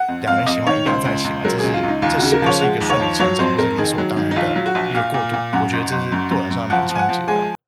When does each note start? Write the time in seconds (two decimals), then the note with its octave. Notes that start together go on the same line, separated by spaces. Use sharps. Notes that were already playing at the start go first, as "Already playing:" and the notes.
Already playing: F#5
0.08 F2
0.27 F2 F5
0.46 F2 D#5
0.67 D#3 C#5
0.86 C#2 C5
1.05 C#2
1.24 C#2
1.44 F#3 A#4
1.59 C#2 G#4
1.74 F4
1.83 C#2 D#4
2.02 D#2 F4
2.17 F#4
2.22 C#3
2.32 A#4
2.42 F3 C#5
2.61 G#3 F#5
2.81 D#2
2.90 C#5
3.00 F3
3.20 F#3 C#5
3.39 F2 C5
3.58 F2 A#4
3.78 D#3 G#4
3.98 F#3
4.16 D#3
4.31 D#4
4.36 A#1 F4
4.56 F#3
4.66 F#4
4.75 A#1
4.95 A#2 F5
5.14 A#2
5.34 A#2
5.53 F#2 F#5
5.73 F#1
5.92 F#1
6.12 F#2
6.31 F#2
6.51 F#2
6.70 F3 F#5
6.89 F3
6.95 G#5
6.99 F#5
7.09 F3
7.28 G#3 G#5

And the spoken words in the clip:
两个人喜欢一定要在一起嘛，这是这是不是一个顺理成章或是理所当然的一个过渡？我觉得这是对我来说还蛮冲击的啦。